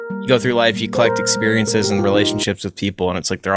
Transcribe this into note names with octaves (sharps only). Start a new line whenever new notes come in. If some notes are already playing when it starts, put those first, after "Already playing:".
Already playing: A#4
G3 A#3
A#2
G3 A#3
C5
A#2 A#4
G#3
A#2 A#4
G4
G#3 F4
D#4